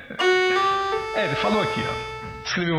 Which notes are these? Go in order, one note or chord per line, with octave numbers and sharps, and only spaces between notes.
F#4
G4
A4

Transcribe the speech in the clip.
é, ele falou aqui, ó. Escreveu